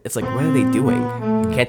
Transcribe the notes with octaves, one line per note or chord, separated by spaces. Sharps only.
A#2 C4
B3
A3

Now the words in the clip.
it's like, what are they doing? Can't